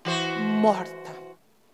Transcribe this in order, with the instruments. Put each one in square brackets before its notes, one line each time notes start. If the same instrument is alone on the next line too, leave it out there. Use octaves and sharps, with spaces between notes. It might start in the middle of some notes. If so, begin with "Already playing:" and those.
[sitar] E3 F#4 C5